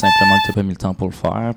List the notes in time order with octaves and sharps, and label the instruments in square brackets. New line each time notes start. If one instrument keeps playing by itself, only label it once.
[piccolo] A5